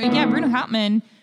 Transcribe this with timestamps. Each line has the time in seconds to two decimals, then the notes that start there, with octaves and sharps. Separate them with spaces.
0.03 B3
0.08 A2
0.12 D#3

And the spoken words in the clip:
yeah, Bruno Hauptmann,